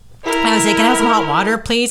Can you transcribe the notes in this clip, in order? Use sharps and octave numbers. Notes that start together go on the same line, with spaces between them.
E4 A#4